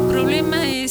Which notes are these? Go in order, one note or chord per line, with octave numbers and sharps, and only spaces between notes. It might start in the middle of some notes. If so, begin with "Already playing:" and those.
Already playing: E2 B2 F#3
E2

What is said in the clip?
problema es